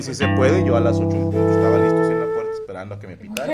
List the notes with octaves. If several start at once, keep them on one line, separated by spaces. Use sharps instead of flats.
G2 E3
E3 A4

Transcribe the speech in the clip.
güey. Si se puede, yo a las 8 en punto estaba listo así en la puerta esperando a que me pitara.